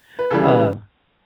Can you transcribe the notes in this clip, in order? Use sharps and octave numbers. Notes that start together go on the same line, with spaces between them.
B4
C#3 E3 G3 A4
B4